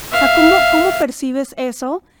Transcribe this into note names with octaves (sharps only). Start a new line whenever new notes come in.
E5 F5